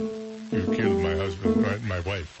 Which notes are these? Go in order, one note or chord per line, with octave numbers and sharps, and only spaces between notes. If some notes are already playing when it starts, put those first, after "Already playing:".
Already playing: A3
A3
A3
G3
A3
A3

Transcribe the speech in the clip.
You killed my husband, right, my wife.